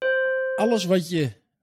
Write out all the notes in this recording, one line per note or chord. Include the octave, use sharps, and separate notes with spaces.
C5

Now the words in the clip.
alles wat je